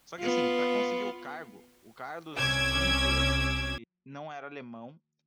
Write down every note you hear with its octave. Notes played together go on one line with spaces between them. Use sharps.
B3 F4
C2 C#4 D6 E6 G#6